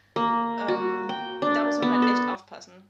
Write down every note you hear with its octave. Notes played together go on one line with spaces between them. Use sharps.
A#3
F#4
G5
D4
B3
A4